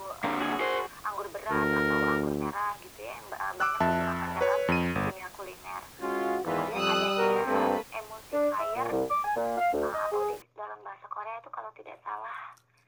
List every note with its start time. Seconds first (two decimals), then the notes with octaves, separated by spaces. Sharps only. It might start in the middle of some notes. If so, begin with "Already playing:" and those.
0.24 A#2 D3 A#3
0.40 F#4 G#4 C#5
0.61 A#4 C5
1.51 D2 A#4
3.60 D6 E6 F#6
3.80 F2 E5 A5
4.41 B4 C#5
4.68 F2 D#7
4.95 G1
6.01 G#3 C#4 F4 F#4
6.45 E2 G#2 D#3 E3 F4 B4
6.74 F2 G3 D#6 E6 F#6
7.17 B2 F#4 A#4
7.46 G2 A3 A#3 C4 B4
8.33 D4
8.59 E5
8.75 A#2
8.91 C2
9.10 D6
9.24 G#5
9.36 A#2
9.58 F5
9.72 D2
9.94 D#5
10.12 G#4